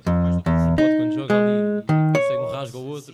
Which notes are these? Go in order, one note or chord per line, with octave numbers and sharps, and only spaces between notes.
F2
E2
D#4
G#3
D#3
C#5